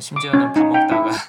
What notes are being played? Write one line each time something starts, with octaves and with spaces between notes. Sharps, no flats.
D6
C#4
D#4
G5
E4